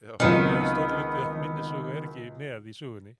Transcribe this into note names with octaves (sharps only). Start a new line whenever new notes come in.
C#2 D#3 F#3 B3 C4